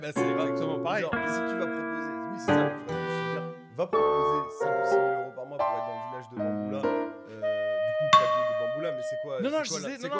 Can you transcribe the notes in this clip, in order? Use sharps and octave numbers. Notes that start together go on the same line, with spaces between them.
B2 C#4 F4 F#4 A4
A#3 E4
D3 G4 G#4
E3 B3 G4 B4
D2 A3 A4 D#5 C#6
C3 F#3 A#4 F5
G4
D5 E5 G5 A5 C6
G#2 D#5
D4 E4 A#4 C5
D#5
C#6